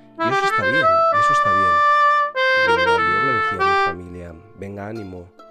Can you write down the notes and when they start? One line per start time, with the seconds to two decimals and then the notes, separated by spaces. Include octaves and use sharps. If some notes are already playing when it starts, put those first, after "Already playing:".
0.20 E4
0.31 G4
0.41 G4
0.51 A4
0.62 C5
0.72 C5
0.82 E5
1.13 D5
1.44 D5
2.36 C5
2.67 A#4
2.77 C5
2.86 A#4
2.98 A4
3.59 G4